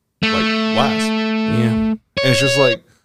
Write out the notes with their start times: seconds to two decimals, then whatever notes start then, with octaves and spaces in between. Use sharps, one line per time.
0.23 A3
2.18 C#5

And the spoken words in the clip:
like last. Yeah. And it's just like